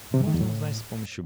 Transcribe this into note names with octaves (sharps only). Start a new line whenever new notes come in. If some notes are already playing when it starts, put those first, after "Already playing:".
C3
G2
D#3
E2
A2